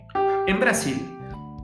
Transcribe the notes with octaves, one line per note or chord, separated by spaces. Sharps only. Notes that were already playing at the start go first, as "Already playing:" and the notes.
G4